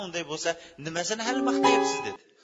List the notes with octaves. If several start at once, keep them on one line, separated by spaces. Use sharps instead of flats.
C#4 G4
G#4 G#5 B5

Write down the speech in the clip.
unday bo'lsa nimasini hali maqtayapsiz dedi.